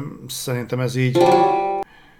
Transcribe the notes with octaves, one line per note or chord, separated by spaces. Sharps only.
F3
G3
F#3
G3